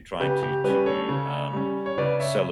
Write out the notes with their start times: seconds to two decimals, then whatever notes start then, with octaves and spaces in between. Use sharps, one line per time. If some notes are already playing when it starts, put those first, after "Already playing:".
0.20 C#3 G4 B4
0.43 G4
0.64 G3 C#4 G4 B4
0.86 A4 C#5
1.09 C#3
1.53 G3 C#4
1.86 C#5
1.98 C#3 B4 D5
2.20 C#5 E5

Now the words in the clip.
trying to to um, sell